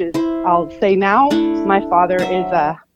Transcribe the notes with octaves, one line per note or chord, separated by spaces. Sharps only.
E4 C5
A3 D4 E4
F#3 C5 E5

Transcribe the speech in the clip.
is I'll say now my father is a,